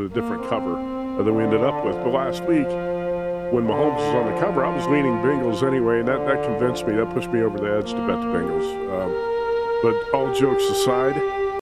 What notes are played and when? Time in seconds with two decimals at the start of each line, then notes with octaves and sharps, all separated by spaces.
0.12 A#3
0.41 C4
1.31 D3
1.90 F3
3.68 D3
3.98 D3
4.28 F3
5.47 F3
6.06 D3
6.66 F3
7.85 A#3
8.44 G4
9.03 A#4
10.23 G4